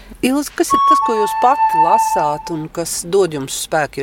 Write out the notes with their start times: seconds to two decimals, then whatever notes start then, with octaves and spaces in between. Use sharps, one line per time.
0.71 C#6
1.02 A5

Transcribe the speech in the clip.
Ilzi, kas ir tas, ko jūs pati lasāt un kas dod jums spēku?